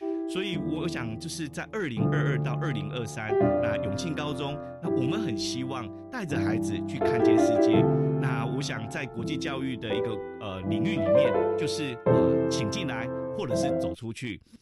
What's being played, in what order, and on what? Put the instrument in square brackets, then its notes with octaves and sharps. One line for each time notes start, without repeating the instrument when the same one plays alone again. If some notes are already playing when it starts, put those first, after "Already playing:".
Already playing: [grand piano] E4 G4
E2 D3 F3
D2 D3 F3
G4
F2 C3 F3 D4 F4
G2 F3 E4 G4
G2 E3
F4 A4
E4 G4
D4 F4
E4 G4
D2 C3 F3 F4 A4
F2 E3
G4 B4
G2 E3
E5
D5
C5
B4
F4 A4
F2 C3 E3 A4 C5
F2 E3 C5 E5
F5
C5 E5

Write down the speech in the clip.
所以我想，就是在二零二二到二零二三，那永庆高中，那我们很希望带着孩子去看见世界。那我想，在国际教育的一个呃领域里面，就是呃请进来，或者是走出去。